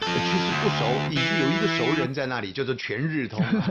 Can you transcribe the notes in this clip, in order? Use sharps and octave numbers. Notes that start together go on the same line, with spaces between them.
F3 A4
D2
E3